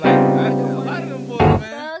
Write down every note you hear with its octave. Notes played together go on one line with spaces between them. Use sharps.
C#3 G3 B3 C4 D#4 F4
G1 D#2 F#4 G#4 A4 F5